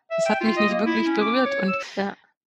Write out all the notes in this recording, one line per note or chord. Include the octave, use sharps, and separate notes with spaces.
E5
G5
F4
D#5
A#3
E4
C#4
D6
C#5
E6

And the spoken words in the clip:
Es hat mich nicht wirklich berührt und ja.